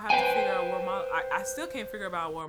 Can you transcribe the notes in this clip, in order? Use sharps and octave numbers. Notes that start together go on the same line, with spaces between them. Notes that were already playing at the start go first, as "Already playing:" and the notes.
B4 C5 G5 G#5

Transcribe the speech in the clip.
have to figure out where my I, I still can't figure out where